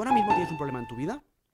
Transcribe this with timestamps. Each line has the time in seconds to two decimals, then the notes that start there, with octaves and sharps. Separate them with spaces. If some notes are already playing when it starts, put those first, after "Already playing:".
0.10 G#5
0.30 A5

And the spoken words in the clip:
ahora mismo tienes un problema en tu vida,